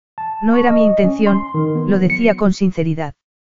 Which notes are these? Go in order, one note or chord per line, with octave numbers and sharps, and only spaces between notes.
A5
C#6
D#5
C#4
C6
D#3
B3
F#3
C#7